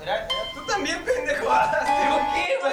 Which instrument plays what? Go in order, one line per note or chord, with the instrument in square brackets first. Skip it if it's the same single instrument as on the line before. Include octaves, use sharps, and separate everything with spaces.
[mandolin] C6 [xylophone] G7
[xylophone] A5
[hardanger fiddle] D4 C#6 [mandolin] G#5 B5